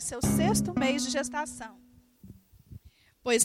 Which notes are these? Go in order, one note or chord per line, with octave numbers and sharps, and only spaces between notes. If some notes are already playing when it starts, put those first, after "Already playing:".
C#2 A2 C3
B3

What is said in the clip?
seu sexto mês de gestação. Pois